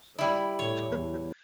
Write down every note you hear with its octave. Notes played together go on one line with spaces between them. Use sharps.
G3 E4
A2 C#5
E2